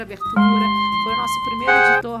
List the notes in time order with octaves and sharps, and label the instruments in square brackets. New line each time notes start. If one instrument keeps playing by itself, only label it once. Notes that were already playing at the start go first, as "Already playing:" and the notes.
[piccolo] D#6
[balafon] G#3 [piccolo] C6
[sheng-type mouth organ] G#4 C5 G5 [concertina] F#5